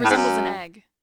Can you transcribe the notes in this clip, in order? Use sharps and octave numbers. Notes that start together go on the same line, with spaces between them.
A2
G#2
F#2